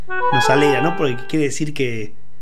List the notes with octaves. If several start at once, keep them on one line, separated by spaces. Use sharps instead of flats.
F#4
B4
G#5
A4
G4